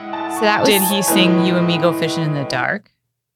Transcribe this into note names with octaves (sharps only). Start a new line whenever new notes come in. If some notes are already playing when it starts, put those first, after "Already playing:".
Already playing: A2 G#3 E5 F#5
A5
C#6
A5
G#5
C#5
A2 E3 G#3 B4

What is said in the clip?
So that was Did he sing You and Me Go Fishing in the Dark?